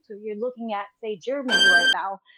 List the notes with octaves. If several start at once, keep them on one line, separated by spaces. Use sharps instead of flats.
G6